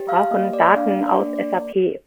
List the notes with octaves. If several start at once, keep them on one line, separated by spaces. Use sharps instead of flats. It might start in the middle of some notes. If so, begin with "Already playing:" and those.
Already playing: G4
F5
A#3 D#5
D5
D4 F5
D5
A#3
D5